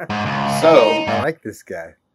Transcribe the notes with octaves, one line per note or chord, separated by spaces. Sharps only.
G#2
C#2
D#4
G#2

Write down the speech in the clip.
so I like this guy.